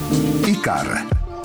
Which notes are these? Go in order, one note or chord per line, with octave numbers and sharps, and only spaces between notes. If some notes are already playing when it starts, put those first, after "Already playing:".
Already playing: D2
C3 D#3 A3 D4